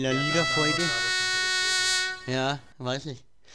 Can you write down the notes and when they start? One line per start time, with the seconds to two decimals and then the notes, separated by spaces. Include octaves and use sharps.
0.11 E5
0.79 F#4